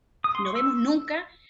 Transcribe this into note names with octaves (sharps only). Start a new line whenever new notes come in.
D#6
C6
C#6
E6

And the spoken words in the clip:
no vemos nunca